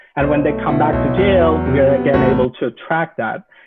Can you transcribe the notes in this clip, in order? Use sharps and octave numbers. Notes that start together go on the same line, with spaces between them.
B1 C5
A3
B2 E4
B1
E2
F#3
C3
B3
A1 F#4